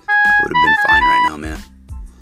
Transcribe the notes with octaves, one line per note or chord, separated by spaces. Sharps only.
G#5
B5
A5
G#5
A5
B5